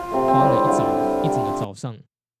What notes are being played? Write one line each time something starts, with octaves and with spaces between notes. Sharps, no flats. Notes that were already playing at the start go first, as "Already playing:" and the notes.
Already playing: F4 C5 F5
C3 A3
C4
A2 G3 D4
D3 F3 A3 F4
D3 G3
C3 A3